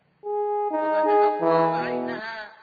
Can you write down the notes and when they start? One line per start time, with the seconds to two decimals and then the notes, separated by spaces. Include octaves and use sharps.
0.25 G#4
0.71 D#4
1.05 G#4
1.41 E3
1.77 B2